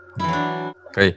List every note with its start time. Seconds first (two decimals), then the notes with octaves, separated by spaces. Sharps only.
0.19 E4
0.24 E3
0.28 F#3
0.33 D4